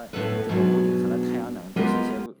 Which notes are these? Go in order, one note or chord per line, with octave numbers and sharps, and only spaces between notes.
A2 A3 B3 A4 B4
G#2 B2 F#3 B3 D4
G#3 B3 F4 G4 A#4 D#5